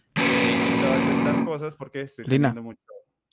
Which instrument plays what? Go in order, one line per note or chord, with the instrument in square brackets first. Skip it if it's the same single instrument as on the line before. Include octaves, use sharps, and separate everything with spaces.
[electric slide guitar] F3 A#3 C#4 F#4 A#4 B4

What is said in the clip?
eh, y todas estas cosas, porque estoy Lina, mucho.